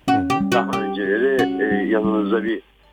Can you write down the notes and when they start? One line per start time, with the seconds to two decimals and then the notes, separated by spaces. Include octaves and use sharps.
0.08 C#4 F#4
0.30 G4
0.40 G3
0.52 F#4
0.73 G3 G4
1.05 G4
1.38 C#4 F#4
1.71 G3
2.04 G3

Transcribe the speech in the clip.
Hı hı. Daha önceleri e, yanımızda bir